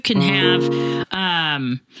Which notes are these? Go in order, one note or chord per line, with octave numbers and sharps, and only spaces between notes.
C#3
A#3 F4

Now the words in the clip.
can have um,